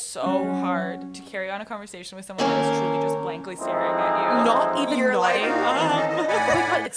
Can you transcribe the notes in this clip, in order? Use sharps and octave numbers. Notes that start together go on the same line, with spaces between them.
F#3 C#4 F#5
D#3 A#3 C#4 A4 A#4
A2 E3 F3 G#3 C4 D#4
C5 D5 D#5 G5
A#2 A#3 D#4 F#4 F5
D#3 E3 C4 A5
C#4 D#4 A4 D#5
D#5
A2 D5 F#5 G#5 B5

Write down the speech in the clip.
so hard to carry on a conversation with someone that is truly just blankly staring at you. Not even You're nodding? Like, um, oh my God, it's